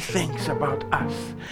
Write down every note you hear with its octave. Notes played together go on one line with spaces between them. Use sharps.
A#2 A4
G#4
G3 A#3
A#4
A4
G2 A4
D3 F3 A#3